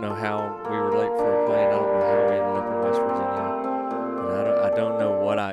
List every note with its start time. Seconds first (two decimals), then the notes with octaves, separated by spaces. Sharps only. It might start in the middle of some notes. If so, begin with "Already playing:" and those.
Already playing: F4
0.10 A4
0.38 A4
0.65 A#3
0.92 A#3
1.18 D4
1.46 G3
1.74 G3
2.01 A#3
2.28 A#3
2.55 A#2
2.82 C4
3.09 C4
3.37 A3
3.64 C4
3.91 A#2
4.17 D5
4.46 D5
4.72 A4
4.99 D4